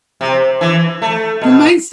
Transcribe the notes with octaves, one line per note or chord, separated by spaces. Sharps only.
C3
E3
A3
B2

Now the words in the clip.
Du meinst,